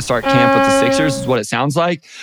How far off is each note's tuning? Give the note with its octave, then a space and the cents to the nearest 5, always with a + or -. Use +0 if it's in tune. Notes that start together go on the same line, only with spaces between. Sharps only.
C#4 -30